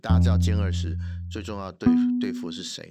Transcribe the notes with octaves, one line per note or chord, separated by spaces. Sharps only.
F2
B3